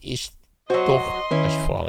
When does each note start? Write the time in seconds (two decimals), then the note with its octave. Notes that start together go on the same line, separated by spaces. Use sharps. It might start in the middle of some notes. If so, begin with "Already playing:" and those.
0.70 F#3 F#4 C5 D#5 C6
1.31 D#3 C#4 E4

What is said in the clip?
is toch, als je, vooral